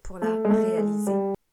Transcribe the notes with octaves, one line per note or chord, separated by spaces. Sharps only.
A3
G#3
A3
G#3
G3